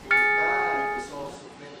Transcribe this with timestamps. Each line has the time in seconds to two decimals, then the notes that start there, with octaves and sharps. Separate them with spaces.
0.11 G#4 F6 A6 C#7